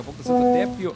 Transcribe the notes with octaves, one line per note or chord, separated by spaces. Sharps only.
B3